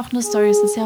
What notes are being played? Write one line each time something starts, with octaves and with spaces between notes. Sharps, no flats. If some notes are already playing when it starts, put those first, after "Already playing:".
G#4